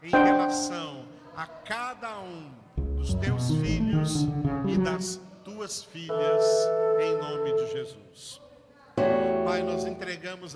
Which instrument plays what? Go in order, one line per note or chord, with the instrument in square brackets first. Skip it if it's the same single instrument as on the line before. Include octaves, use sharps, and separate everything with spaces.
[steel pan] D4 C5 D#5 F#5 G5
[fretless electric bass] C#2
F#2
B2
D#3
A1
A3
D#3
D3
D3
C#3
G3
F#3
[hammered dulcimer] E3 [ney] A4
[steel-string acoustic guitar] E2 A2 G3 A3 F#4 C#5